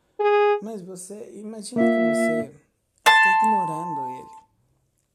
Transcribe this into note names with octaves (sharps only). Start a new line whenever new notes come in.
G#4
A#3 F4 E5
A5 C6